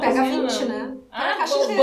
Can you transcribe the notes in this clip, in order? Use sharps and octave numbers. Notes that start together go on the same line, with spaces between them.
C4 G#4 B4 C5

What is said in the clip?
Pega Sim ou 20, não? né? Ah, caixa bo- inteira.